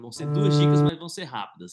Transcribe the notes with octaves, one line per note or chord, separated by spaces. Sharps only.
D3